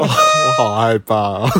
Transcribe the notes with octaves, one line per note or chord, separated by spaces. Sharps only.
D#5